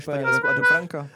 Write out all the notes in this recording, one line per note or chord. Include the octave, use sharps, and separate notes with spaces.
A#4
B4
B4